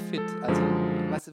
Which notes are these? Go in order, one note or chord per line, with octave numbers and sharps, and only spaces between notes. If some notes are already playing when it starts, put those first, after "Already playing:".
Already playing: F3 G#3
A4
F#2 D3 F3 G#3